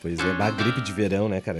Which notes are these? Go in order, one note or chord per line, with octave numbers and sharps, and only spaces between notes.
C#4 D4 A4 C5 C#5
C4 C5 G5
G4 A#4 D5 E5 F5 G5